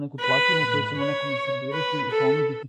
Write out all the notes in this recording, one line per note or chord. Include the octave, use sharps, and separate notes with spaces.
B4
C#5
B4
A4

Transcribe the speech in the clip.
neku platformu koju da. ćemo nekome servirati i ponuditi